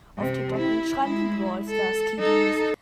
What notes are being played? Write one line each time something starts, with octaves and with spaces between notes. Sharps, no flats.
C3
E4
G#3 E4
A4
D#4 A4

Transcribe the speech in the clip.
auf TikTok bringt, schreiben die Brawl Stars Kiddies.